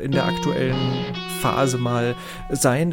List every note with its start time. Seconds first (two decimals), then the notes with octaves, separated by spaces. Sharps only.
0.13 F3 A#4
0.69 B1 G#4
1.15 F#4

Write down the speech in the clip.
in der aktuellen Phase mal sein.